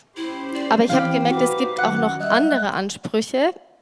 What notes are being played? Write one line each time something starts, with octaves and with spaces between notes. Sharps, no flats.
C#4 E4 G4 C5
D5
E3 C4 E4 G4 F5
D#4 F#4 B4 C5 D6
F#2 D#3 F#5
G3 G#3 D#5 E5 F#6